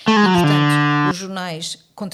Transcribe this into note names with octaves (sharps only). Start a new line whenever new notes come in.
A3
G#3
F#3
F3
D3